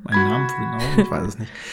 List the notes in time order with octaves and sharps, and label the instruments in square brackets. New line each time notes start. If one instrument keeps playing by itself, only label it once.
[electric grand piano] F#4 B5 G#6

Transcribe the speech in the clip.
Einen Namen vor den Augen, ich weiß es nicht.